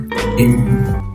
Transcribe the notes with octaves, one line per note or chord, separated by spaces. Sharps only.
A#4
G#2 B4
G#2
G3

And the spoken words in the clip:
en